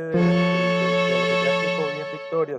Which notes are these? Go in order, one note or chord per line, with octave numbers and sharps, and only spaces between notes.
F3 A4 C#5